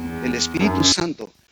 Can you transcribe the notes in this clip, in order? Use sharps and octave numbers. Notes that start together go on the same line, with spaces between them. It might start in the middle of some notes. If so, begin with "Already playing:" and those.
Already playing: E2
F#2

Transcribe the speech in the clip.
el Espíritu Santo